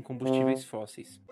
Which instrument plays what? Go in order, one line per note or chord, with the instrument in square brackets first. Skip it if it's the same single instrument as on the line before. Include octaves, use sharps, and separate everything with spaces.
[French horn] C3